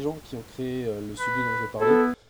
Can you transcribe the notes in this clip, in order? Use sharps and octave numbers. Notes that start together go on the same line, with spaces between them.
B4
B3 E4 A4